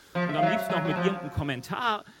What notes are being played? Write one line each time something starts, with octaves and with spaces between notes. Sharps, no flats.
F3
E5
F5
F#3
E5
F#3 G#5
F#3
G#5
F3 A5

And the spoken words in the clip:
und am liebsten auch mit irgendeinem Kommentar,